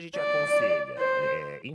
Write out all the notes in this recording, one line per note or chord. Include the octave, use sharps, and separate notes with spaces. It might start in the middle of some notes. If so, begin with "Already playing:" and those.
D5
C5